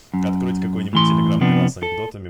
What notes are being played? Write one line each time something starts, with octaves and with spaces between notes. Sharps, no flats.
F#2
A2 E3 C6
C3 F3 B3 D4
A4